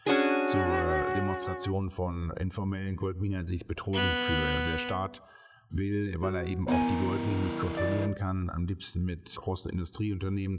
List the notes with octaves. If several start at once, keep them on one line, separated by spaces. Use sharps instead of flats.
C#4 D4 F#4 G#4
B3 F#6
F#4
E3 B3 A#4 G#5
D5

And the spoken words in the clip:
zu äh, Demonstrationen von informellen Goldminern, die sich betrogen fühlen. Also der Staat will, weil er eben auch die Goldminen nicht kontrollieren kann, am liebsten mit großen Industrieunternehmen